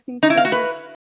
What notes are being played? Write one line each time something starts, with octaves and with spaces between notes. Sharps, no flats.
D#4
E4
F5
F#4
B4